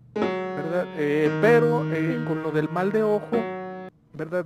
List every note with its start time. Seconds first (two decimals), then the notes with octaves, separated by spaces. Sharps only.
0.16 G#3
0.22 F#3
1.25 D#3
1.45 D#3
3.33 F#3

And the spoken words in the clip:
¿verdad? Eh, pero eh, con lo del mal de ojo, ¿verdad?